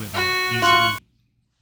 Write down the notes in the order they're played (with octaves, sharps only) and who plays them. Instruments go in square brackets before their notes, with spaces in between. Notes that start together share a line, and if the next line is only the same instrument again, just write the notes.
[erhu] F#4
[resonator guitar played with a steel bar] F4 [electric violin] C#6 F#6